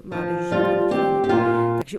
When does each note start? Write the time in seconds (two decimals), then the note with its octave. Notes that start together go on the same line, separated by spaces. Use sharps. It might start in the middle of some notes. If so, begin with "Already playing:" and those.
0.12 F3
0.51 G3 F4
0.91 C4 G4
1.24 G4
1.29 A#2 F4